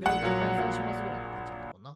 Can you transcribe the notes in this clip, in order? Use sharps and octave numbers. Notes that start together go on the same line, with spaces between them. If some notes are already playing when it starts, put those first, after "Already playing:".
A#1 F#5
A#2 F#3
A#1
A#2 F#3